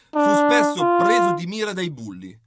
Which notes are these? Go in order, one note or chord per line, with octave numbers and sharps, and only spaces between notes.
D4
F4